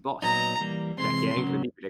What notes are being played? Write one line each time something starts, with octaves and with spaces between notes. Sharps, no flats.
A#2 F#3 B3 D#4 A#5
E3 G3 A#3
C3 E3 G#3 C4 C6
C#3 F#3 A#3 C#4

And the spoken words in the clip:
post cioè, che sì. è incredibile,